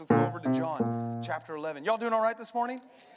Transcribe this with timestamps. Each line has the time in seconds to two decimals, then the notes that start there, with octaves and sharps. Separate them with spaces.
0.10 A#2 D3
0.45 C3
0.80 A#2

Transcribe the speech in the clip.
Let's go over to John chapter 11. Y'all doing all right this morning?